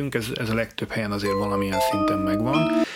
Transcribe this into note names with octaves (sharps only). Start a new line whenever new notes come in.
B4 C6
C5 E5 A5
D#4 D#5 D#6
A#3 D#4 E4 E5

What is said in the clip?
Ez, ez a legtöbb helyen azért valamilyen szinten megvan,